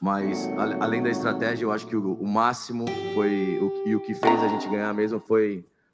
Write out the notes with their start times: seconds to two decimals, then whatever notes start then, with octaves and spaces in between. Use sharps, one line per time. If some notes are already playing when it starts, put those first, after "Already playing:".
0.20 G#1 A#2 F#3 A3 C#7
2.87 G4
4.23 D3 C4 A#5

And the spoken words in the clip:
mas a- além da estratégia, eu acho que o, o máximo foi o, e o que fez a gente ganhar mesmo foi